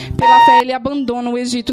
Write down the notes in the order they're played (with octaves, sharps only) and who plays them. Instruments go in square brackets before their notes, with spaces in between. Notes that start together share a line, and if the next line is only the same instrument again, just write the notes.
[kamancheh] A#5